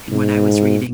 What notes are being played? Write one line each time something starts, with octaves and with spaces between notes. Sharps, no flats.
G#2